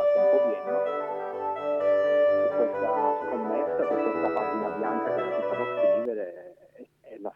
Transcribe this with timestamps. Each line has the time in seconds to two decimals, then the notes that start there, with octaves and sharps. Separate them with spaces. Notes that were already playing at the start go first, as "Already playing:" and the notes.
Already playing: D5
0.16 G3 B3
0.38 D3
0.61 G3 B3
0.85 D3 E5
1.01 A4
1.09 G3 B3
1.17 G4
1.32 G2 A4
1.55 D3 G3 E5
1.79 G2 D5
2.02 D3 G3
2.25 G2
2.48 D3 G3
2.72 G2 B4
2.87 B4
2.95 D3 G3 A4
3.19 E2 B4
3.30 A4
3.42 D3 B3 E4 B4
3.53 D5
3.65 E2
3.81 D5
3.89 D3 B3 E4
3.97 E5
4.13 E2
4.35 D3 B3 E4
4.60 E2
4.83 D3 B3 E4
5.05 B2 D5
5.17 E5
5.29 A3 D4 D5
5.41 B4
5.52 B2 E5
5.76 A3 D4 D5